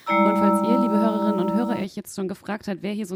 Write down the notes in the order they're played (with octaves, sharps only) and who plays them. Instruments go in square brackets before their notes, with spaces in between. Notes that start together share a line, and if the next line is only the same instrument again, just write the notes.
[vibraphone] G3 G#3 E4 D5 A#5 E6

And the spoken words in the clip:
Und falls ihr, liebe Hörerinnen und Hörer, euch jetzt schon gefragt habt, wer hier so